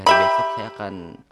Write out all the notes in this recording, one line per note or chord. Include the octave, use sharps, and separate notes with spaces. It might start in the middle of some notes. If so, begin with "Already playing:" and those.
G4 E5 B5